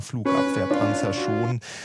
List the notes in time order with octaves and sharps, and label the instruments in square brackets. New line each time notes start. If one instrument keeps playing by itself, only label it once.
[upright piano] C#4 [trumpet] B4
[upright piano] D4 [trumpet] F4
[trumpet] F4 [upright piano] F#4